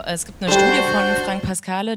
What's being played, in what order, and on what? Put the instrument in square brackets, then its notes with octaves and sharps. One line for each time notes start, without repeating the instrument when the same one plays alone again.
[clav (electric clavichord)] G3 A4 [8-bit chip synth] D4 [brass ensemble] F#4 [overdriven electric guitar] C5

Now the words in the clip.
es gibt eine Studie von Frank Pascale,